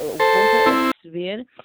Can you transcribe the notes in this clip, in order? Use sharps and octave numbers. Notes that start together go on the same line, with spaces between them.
A4 C5
C4 E4